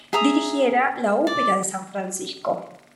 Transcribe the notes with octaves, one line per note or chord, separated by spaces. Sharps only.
G#4 E5 A#5 D#6
D5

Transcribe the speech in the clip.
dirigiera la Ópera de San Francisco.